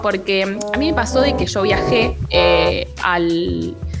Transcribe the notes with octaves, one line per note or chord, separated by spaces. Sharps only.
G#3
D3 G3 B3 C4
E2 C3 D#3 F#4
A4 C5 D5 D#5 F#5 A5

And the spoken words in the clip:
Porque a mí me pasó de que yo viajé eh, al